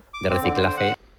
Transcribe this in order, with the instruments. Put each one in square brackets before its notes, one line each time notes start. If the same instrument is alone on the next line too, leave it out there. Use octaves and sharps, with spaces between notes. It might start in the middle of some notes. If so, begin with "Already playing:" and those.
[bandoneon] D6
C4
D3
C5
F#5